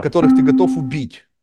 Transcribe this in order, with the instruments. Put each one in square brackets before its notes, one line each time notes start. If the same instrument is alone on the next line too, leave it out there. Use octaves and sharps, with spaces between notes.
[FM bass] C4